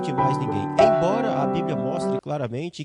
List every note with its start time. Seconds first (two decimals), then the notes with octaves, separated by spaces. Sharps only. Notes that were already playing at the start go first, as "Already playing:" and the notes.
Already playing: F#3 B3 G5
0.18 D3 G5 B5
0.48 D3
0.79 F#4 E5 G5
1.09 C4
1.40 G3
1.71 G3
2.01 G3